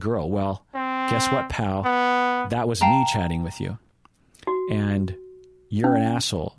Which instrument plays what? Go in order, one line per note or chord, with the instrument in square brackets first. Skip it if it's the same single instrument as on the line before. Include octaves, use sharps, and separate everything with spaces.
[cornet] C4
B3
[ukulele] F5 G5 A5 A#5
[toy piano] F#4
C#4